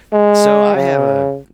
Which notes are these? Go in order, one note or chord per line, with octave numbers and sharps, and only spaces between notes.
G#3
C#3